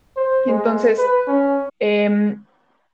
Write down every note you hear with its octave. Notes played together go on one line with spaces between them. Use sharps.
C5
G#3
B4
C#4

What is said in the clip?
Entonces, em,